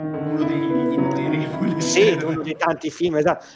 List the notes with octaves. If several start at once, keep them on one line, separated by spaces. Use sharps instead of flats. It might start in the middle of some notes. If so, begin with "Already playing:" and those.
Already playing: D#3
D3
E4
B3
F#3
D#3
E4
B3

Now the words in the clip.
uno degli innumerevoli. Sì, uno dei tanti film, esatto.